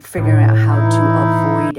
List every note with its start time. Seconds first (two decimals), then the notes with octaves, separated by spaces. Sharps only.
0.17 A2
0.71 E3 D#4 E4